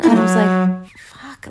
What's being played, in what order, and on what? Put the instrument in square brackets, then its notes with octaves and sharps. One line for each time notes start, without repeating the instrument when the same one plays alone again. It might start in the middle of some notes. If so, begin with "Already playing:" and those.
[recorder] E4
A#3
F#3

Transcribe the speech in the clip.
and i was like fuck